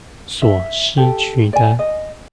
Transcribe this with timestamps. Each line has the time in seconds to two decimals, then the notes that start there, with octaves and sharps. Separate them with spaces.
0.42 E5
0.97 G4 A4
1.53 D5 G#5
1.79 D#5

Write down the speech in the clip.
所失去的，